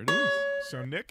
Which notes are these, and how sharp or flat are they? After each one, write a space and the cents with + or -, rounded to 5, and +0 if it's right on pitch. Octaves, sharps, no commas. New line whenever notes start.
C#5 +20